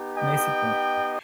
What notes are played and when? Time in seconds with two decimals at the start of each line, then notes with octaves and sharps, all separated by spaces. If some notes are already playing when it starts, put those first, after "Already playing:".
Already playing: B3 D#4 G4
0.17 D#5 G5